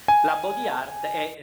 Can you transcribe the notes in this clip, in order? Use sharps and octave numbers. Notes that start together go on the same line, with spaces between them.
G#5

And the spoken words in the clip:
la body art è